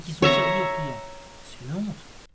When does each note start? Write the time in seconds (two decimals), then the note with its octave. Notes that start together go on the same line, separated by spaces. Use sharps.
0.22 C#5 E5 A#5 C#6